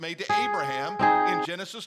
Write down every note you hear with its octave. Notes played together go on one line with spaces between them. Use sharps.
G#4
C4 D#4 G#4